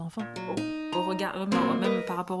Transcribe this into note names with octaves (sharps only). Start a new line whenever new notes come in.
A#2
F#3
D#4
A#5
A#2 F#3 A#3 C4
A#4 B4 D#5